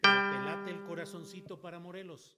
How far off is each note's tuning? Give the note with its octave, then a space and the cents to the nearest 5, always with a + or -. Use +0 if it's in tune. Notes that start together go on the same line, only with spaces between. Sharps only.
G3 +20 G5 +0